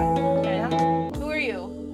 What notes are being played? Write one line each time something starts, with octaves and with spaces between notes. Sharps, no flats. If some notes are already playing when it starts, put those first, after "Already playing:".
Already playing: E3
C#4
A3
E3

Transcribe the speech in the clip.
And Yeah. who are you?